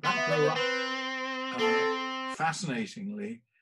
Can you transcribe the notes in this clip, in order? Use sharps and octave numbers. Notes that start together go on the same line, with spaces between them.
B3 C6
E5
D5
C5
C4 B4
C4 A4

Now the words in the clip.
That grew up uh, fascinatingly